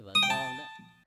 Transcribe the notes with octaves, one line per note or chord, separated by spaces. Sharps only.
D#6
G5
A5